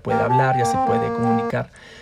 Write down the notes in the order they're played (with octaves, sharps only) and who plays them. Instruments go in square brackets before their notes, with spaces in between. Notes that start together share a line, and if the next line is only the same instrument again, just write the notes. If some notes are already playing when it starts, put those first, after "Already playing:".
[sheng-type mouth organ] A#3 A#4 [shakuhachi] G5
[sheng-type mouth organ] G4 [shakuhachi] A5
[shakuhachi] G5
[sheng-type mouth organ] A#3
C4
A#3
[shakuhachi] G5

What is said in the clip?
puede hablar, ya se puede comunicar,